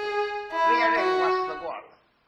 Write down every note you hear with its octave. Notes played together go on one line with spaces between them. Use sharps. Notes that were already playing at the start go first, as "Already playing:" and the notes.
Already playing: G#4
E4
F#4